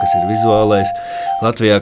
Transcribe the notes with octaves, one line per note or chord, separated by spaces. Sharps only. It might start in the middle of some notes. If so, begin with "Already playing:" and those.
Already playing: F5 G5
F5
G5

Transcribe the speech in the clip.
kas ir vizuālais. Latvijā